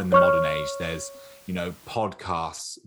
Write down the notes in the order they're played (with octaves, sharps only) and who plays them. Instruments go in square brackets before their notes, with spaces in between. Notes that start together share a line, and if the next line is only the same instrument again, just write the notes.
[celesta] C#5 C#6 F6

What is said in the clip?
in the modern age, there's you know podcasts,